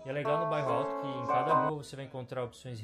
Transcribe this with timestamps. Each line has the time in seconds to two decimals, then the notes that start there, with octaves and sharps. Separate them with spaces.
0.25 A3
0.66 C#4 A4 C5
1.28 C5 D5 F#5
1.49 C4 D#4 B4 C5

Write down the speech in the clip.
E é legal no bairro Alto que em cada rua você vai encontrar opções de